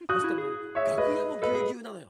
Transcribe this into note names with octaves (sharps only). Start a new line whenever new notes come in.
F#4 D#6 F#6
E4
G#4
C#5 E5
B4 D#5
A4 B4 D#5
G#4